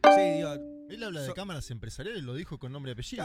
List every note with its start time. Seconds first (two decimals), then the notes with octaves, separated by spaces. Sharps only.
0.04 D4 G5